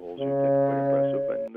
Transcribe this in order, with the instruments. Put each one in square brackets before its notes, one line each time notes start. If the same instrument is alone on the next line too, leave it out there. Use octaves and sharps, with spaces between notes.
[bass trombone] C#3 [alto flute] C#5